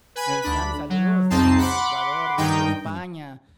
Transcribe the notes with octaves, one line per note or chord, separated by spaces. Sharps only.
B4 G#5 B5
D2 D4 B5
F#3
C2 F2 C4 D#4 A5 C7
F#5 B5 C6 D6
G2 D#3 D#4 G5